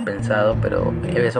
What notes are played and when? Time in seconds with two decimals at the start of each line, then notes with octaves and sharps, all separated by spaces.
0.19 A#2
0.51 A1 D2 A2
0.66 G#2
0.78 D#2 A#2 E3
1.04 D3 F3 F#3